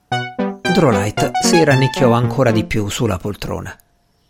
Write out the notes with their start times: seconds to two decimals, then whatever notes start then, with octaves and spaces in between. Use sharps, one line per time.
0.12 B2 F#5
0.39 G3 B3
0.65 B2 G5
0.91 G3 B3
1.17 B2 F5
1.34 F#5
1.44 F#3 A#3
1.53 G#5
1.70 B2 A5
1.96 F#3 A#3
2.23 A#2
2.49 F3 A3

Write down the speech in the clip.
Drolight si rannicchiò ancora di più sulla poltrona.